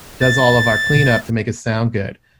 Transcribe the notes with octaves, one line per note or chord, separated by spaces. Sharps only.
A6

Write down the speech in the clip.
does all of our cleanup to make it sound good.